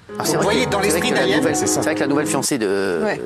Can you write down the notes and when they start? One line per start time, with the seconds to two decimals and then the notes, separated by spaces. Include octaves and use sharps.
0.09 G#3
0.24 E2 E4
0.37 G#4
0.40 E2
0.47 A#4
0.55 G#3 G#4
0.70 E2
0.86 G#3
1.01 E2
1.16 G#2
1.31 G#2
1.46 G#2
1.53 F#4
1.62 G#2 G#4
1.77 G#2
1.93 G#2
2.08 E3
2.22 G#3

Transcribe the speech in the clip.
Alors, vous voyez, que- dans l'esprit nouvelle- c'est vrai que la nouvelle fiancée de, Ouais.